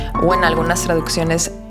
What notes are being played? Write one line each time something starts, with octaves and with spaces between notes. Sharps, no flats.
A#2 C#6
F#3 C6
A#2
A#2